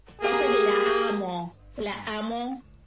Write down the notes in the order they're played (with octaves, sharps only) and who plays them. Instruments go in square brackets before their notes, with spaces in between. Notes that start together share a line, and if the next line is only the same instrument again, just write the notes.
[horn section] A#3 G4 G#4